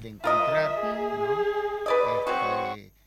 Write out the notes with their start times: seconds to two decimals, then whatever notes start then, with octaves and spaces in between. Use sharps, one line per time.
0.24 F4 A#4 D#5 E5
0.81 G#4
1.86 B4 D5 D#5
2.27 F#3 C4 F#4 C#6